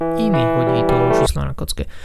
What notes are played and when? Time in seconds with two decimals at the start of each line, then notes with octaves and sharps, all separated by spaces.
0.01 E3
0.34 E3
0.67 G3
0.89 G3
1.10 A3